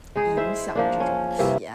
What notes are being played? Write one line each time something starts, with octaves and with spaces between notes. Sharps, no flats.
G#3 D#4 G#4
E4 C5 E5
F3 A#3 D4
C#4
G2 C3 A#3 E4